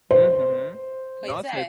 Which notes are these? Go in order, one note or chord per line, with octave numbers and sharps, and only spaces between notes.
C5